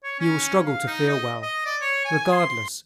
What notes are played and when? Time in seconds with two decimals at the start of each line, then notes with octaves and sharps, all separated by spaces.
0.03 C#5
0.19 C#4
0.65 F5
0.87 D#4
1.09 D#5
1.43 D#5
1.66 D5
1.81 C#5
2.05 G#5
2.32 C6
2.49 C6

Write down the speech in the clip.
you will struggle to feel well, regardless